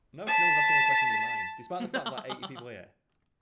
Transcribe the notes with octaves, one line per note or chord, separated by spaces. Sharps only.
A5 B6